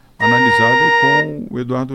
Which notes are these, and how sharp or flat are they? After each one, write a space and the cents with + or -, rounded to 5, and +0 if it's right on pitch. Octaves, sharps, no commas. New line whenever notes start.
A#4 +20 A#5 +0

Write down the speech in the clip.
analisada e com o Eduardo